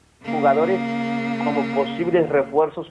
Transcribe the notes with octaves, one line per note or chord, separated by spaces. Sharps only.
C#3 A#3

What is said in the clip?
jugadores como posibles refuerzos